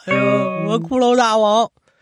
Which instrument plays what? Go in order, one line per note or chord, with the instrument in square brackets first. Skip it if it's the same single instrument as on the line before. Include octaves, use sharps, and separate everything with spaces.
[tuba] C3 [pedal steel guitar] C#5 D#5
[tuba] E3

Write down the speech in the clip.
哎呦，我骷髅大王，